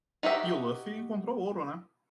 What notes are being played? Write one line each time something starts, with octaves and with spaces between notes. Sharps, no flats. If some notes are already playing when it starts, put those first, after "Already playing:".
D#4 F#4 G4 E5